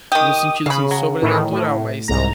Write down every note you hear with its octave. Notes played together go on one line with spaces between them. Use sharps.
D#3 G4 D#6
C#3 F5 B5
F#3
A2 D#3 E3
A2
C2 G#2 A#5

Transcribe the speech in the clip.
No sentido, assim, sobrenatural, mas,